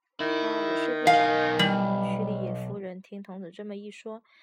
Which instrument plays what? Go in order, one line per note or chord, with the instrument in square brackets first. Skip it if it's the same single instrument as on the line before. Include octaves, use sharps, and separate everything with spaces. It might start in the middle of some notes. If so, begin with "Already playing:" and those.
[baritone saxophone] D#3 [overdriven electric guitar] E4
[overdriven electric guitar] B1 G#5 [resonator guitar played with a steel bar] F5
[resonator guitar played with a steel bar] G3